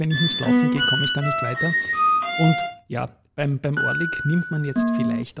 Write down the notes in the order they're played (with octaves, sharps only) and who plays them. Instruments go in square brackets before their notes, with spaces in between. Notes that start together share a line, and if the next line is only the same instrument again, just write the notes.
[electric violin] A6
B3
F#6
E5
A#6
D#6
F5
[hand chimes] F#6
A#3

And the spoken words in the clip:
wenn ich nicht laufen gehe, komme ich da nicht weiter. Und ja, beim, beim Orlik nimmt man jetzt vielleicht